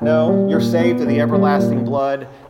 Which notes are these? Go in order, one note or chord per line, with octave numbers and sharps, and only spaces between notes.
A#2
G3
A#2
B3
A#2
G3
A#2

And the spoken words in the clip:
No, you're saved through the everlasting blood,